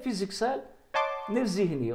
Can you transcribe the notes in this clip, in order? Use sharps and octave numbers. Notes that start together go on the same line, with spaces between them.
C#5 D#5 F#5 A5 C6 D6